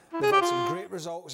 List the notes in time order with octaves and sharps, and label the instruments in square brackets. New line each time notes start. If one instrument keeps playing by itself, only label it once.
[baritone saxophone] E4
G#4
G4
F4